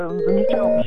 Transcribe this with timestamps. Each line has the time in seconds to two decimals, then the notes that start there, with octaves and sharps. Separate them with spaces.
0.09 G#4
0.19 A#4
0.29 C5
0.39 C#5
0.49 A#3 D#5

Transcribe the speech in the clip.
bo nie chciałoby Tak.